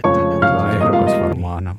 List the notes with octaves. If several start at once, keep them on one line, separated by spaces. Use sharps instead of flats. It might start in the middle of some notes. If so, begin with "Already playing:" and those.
F1 F2 C#3 F3 G#3 C#5 C#6
F5 F6
C#2 C3 G3 A#3 D#5 D#6
F4 F5
D#5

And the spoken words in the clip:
Että, Hyvä että, ehdokas varmaan, niin.